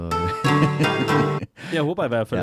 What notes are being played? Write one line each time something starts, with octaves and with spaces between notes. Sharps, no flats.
A4
D3 F#3 C#5
A2 G3 D#4 F5
A#2 D3 G3 A3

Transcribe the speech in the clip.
Øh, Jeg håber i hvert fald, ja.